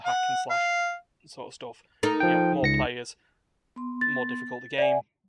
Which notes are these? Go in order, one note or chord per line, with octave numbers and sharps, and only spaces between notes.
F#5
F5
D#4 A4 A#4
F3 G5
C#2 A#6 C#7
B3 C6
A6
D5 E5 F#5 G#5